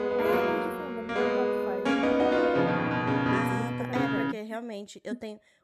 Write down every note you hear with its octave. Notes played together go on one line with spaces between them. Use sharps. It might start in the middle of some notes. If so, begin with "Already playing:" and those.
Already playing: G#3 B3
B3
A#3
G#3
F#3 A#3
A#3
G#3 B3
A#3 C#4
B3 D#4
D#4 F#4
F4
B3 D#4
C#3 F3
B2 D#3
B2
B2
C#3
B2
C#3